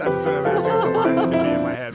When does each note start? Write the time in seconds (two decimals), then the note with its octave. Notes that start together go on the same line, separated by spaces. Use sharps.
0.06 F2 G4 B4
0.26 G4 B4
0.45 F3 F4 A4
0.65 A4 C5
0.85 C3 A4 C5
1.05 C4 E4
1.24 F2
1.33 E4
1.45 D4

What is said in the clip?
I just been imagining what the lines could be in my head.